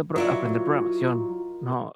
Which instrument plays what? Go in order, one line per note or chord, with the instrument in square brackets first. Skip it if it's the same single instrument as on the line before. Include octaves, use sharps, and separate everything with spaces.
[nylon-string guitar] F#3 E4 D5 [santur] F4 A#4 D#5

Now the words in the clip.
a aprender programación, ¿no?